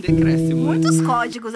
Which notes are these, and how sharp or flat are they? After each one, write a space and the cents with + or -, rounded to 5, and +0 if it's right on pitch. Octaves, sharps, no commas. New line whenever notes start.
E3 -25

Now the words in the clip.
decréscimo. né? Muitos códigos